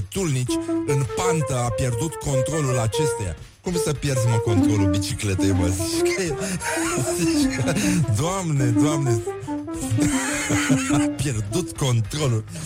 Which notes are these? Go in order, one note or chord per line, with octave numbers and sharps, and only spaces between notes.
E4
E4
A4
A4
A#4
C5
D5
C5
A#4
A4
C5
D5
D5
C5
A#4
A4
C5
A4
A#4
F4
C4
D4
D4
D4
C4
D4
E4
E4
F4
G4
A#4
E4
F4
F4
E4
D4
C4
C4
D4
E4
G4
D4
D4
E4
F4
G4
D4
E4
C4
D4
C4
D4
D4
C4
D4
E4